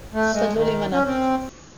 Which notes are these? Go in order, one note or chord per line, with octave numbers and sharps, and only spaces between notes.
A3
G#3
D#3
C#4
C4